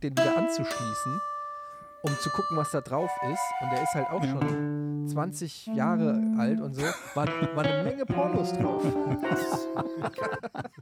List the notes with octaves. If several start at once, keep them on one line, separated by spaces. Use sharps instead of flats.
E4
D5
D5
D5 F#5 B5
F5
D3
A3
E3
C#4
F3 F#3 F4
D4 D#4 G4
D4
E4 F#4 C5 F#5 A#5
A4 C5